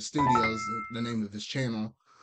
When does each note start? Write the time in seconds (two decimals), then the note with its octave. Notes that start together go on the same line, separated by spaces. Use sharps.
0.18 B5
0.27 A5
0.35 E6
0.43 C7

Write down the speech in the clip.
Studios, the name of his channel.